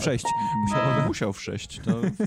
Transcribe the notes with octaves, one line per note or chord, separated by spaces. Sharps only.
A#5
E4 D#5